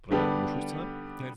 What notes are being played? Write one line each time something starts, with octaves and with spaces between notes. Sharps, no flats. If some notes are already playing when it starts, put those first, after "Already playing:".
D3 G3 B3 D4 G4